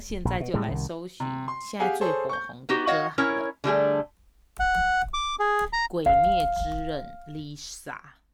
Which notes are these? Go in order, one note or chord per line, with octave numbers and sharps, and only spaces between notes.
A#1
B2
A2 G3 G#3
C2 D#3
C3
C6
G4 G#4 F5 F#5 G#5
G#4 A4 C5 C#5
C#6 G6
B3 D#4 F#4 G4
F#4 C#5 D#5 F5 F#5
C#4 E4 A#4 C#5
D3 G3 A3 G#4
F#5
D6
G#4
A#5
F5